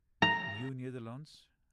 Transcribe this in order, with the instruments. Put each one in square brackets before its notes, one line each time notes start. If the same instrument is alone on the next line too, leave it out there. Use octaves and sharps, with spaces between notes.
[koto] A#5